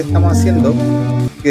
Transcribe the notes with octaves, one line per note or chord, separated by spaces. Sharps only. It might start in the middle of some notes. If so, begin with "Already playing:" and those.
Already playing: D3
F#2
A#3
B2
D4
B2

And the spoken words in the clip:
estamos haciendo, que